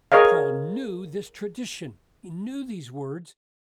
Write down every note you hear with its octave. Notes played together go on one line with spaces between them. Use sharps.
G#4 A#4 C#5 D#5 F5